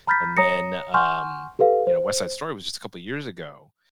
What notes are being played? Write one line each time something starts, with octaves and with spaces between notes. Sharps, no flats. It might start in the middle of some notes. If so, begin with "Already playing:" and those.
A#5 B5 F6 G6 A6 B6
C#5 A#5 D#6 A#6 C#7
F#5 G#5 C6 C#6 F6 G6
G4 A4 B4 F5
C5